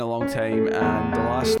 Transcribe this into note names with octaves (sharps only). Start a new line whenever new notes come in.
C#4
A3
E2
E2
A3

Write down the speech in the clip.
a long time, and the last